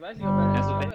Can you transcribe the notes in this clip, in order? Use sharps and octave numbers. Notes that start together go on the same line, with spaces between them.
G1 G3